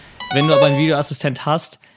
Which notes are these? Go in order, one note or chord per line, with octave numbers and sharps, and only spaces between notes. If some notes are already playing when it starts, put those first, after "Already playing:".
B5
F#5
C#6
C#5
A5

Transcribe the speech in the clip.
Wenn du aber einen Videoassistent hast,